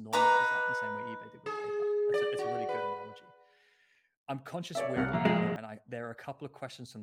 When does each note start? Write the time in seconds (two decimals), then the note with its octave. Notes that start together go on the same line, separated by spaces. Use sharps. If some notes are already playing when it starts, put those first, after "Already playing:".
0.13 D#4 B4 A#5 D6
1.46 G#4
2.14 D5
2.38 F#4
2.69 B4
4.75 C#5 D5 E5
4.96 C2 F#5 F6
5.13 F3 A#3 F4 E5 A#5
5.25 A#2 G#3